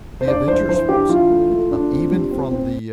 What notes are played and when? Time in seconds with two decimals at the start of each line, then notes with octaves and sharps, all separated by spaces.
0.21 C5
0.28 D4 D5
0.48 E3 C5
0.69 E3 C5
0.89 D4 G4
1.09 E3 F4
1.30 A3
1.50 A3
1.71 D4
1.91 C4
2.11 G3
2.31 C4
2.51 C4